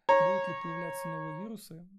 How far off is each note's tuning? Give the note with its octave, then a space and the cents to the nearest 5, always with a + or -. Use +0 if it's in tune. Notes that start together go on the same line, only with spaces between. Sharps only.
C#5 -20 A#5 +0